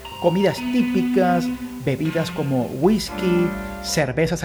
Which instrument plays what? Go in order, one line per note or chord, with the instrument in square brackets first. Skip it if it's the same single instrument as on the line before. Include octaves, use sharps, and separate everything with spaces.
[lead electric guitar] A#5
B3
F3
[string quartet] G3 A3 D4 F4 A4 C#5
F5